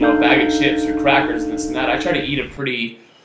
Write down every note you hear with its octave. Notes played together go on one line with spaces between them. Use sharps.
D4 D#4 A4 F5 G6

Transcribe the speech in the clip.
know a bag of chips or crackers and this and that. I try to eat a pretty